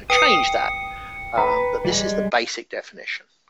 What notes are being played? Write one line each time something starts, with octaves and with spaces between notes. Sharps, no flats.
B4 G5 D#6 C#7
B4 A#5
G3 G#3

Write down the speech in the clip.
to change that, um, but this is the basic definition.